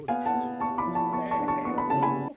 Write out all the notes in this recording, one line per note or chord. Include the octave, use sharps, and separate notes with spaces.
B3 F5 G#5
F#5 A5
B3
B3 A5 C#6
B5 D6
F3
A5 C#6
B3 A5 C#6
A5 C#6
D4
A5 C#6
B3 C#6
B5
C#3 A5
G#5 B5